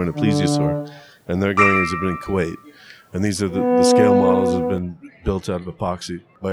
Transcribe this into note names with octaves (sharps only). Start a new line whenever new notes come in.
D3
D6 E6 A#6 C7 D7 E7
B3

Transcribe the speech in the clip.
and a plesiosaur, and they're going to exhibit in Kuwait. And these are the, the scale models that have been built out of epoxy by